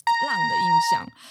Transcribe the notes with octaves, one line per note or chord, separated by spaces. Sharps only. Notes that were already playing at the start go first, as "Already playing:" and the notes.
A#5